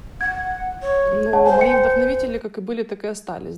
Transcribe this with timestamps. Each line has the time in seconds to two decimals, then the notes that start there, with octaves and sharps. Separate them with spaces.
0.21 F#5 G#6
0.82 C#5
1.33 C#5 F#5 A5
1.46 C5 G#5
1.61 G5 C#7